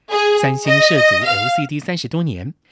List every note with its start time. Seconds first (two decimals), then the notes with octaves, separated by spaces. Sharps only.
0.11 G#4
0.68 D#5
0.96 D#5
1.25 F5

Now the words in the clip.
三星涉足 LCD 三十多年，